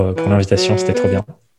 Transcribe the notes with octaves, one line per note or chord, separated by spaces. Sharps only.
E3
F#3
B3